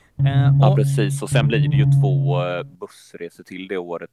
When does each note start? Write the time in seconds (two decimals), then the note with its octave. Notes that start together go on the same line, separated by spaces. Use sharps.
0.19 C#3
0.32 C3
0.44 C#3
1.32 C#3
1.43 D3
1.66 D3
1.74 C#3